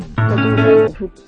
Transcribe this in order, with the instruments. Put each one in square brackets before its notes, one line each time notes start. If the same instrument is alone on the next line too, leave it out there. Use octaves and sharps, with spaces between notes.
[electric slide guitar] A2
C#4
[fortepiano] A3 [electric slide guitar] C#4